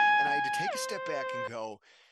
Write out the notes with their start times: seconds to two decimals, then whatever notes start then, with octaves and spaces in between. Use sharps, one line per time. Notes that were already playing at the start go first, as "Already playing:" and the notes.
Already playing: G#5
0.29 G#5
0.74 C5